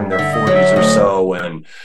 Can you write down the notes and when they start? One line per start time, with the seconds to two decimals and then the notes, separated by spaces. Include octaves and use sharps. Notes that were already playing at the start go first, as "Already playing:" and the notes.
Already playing: G2
0.11 E5
0.19 D3
0.33 D#5
0.47 F#3
0.55 E5
0.76 D2 D#5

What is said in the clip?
in their forties or so, and